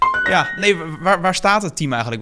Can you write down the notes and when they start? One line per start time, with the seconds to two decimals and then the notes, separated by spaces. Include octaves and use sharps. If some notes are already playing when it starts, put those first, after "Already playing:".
0.02 C6
0.14 F#6
0.26 A#6